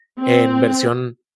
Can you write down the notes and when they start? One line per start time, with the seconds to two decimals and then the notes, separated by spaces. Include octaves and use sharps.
0.20 C4